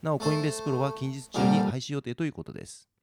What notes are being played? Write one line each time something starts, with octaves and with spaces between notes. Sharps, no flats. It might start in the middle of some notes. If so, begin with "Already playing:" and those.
A3 A4 C5
F2 A#2 D3 G3